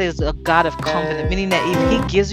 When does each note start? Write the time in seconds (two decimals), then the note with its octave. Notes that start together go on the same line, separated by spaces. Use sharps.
0.46 E4
0.86 D#3
1.51 B2 B4 A#5
1.73 E3 C4 C#4 C5